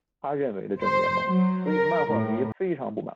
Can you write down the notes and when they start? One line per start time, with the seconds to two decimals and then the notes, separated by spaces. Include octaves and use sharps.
0.82 C5
1.29 F#3
1.70 A#4
2.11 A2